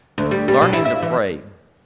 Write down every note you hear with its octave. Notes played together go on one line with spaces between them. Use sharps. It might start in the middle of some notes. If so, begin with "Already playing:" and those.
D2
G3
G3
B2
E4
E5
E3